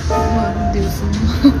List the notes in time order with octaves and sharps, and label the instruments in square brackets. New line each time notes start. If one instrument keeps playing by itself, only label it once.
[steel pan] A4 D#5 [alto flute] F5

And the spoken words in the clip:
mı diyorsun?